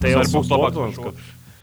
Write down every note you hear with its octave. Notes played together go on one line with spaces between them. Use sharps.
F2 B2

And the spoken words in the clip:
Bord tas būs labāks.